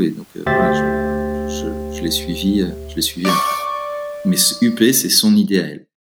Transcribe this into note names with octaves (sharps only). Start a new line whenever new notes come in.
D2 G4 C5 E5 A6
D5 C#6